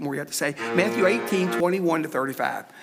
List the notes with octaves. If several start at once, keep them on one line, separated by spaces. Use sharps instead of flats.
A#2
G#2
A#2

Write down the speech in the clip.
more yet to say. Matthew 18, 21 to 35.